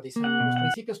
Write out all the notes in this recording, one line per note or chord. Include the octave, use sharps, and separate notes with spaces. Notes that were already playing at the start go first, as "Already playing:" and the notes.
A#3
F#5
B2
F#5